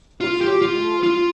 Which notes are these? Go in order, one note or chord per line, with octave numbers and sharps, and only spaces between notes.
F4
G4
F4
F4